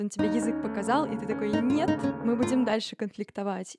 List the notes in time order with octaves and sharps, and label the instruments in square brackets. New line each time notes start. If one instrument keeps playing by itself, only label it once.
[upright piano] D#2 [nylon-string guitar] D#4
[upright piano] C#4
A3
C#3
D#2
C#4
[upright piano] A3 [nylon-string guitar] D#4
[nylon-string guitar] F4
[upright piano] C#3
[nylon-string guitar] D#4
[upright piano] D#2
[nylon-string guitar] C#4
[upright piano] C#4
[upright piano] A3 [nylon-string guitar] F4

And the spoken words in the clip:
он тебе язык показал, и ты такой, нет, мы будем дальше конфликтовать.